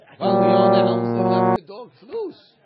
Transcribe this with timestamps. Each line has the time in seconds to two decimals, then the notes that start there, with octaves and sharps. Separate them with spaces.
0.23 A#2 F#3 G3
1.17 F#3